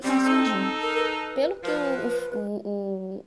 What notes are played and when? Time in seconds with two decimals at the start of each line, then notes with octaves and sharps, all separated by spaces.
0.03 G3 C4
0.25 D#4 A4
0.81 A#4
0.96 B4
1.63 F3 B4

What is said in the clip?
com a Sudin. Pelo que o, o,